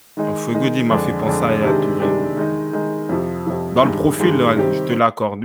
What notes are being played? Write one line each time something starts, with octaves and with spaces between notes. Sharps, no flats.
D#3 G#3 D#4
D#3 G#3 D#4
F2 D3 G#3 D4
F2 D3 G#3 D4
C3 D#3 G#3 D4 G4
C3 D#3 G#3 D4 G4
D#3 G#3 D#4
D#3 G#3 D#4
F2 C3 F3
F2 C3 F3
G2 D#3 G#3
G2 D#3 G#3
C3 D#3 G3 C4 G4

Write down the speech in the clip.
Feugo dit: «M'a fait penser à Touré». Dans le profil, ouais, je te l'accorde.